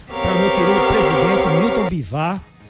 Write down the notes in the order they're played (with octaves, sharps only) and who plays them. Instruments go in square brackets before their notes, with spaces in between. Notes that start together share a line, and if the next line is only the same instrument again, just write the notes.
[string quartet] B3 C4 G4 A#4 C#5 F5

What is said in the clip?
para o meu querido presidente Milton Bivar,